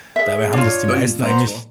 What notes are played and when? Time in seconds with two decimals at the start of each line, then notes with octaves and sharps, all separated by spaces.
0.16 G#4 E5
0.53 D4 F4 C#5
1.23 B3 C5 A#5